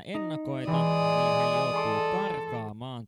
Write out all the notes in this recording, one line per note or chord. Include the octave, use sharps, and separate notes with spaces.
D#4
E3 G#3 D5 D#6
A4 C6 D6